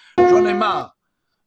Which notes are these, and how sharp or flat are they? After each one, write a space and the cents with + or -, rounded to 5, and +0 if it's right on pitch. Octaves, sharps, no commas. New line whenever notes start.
F4 +45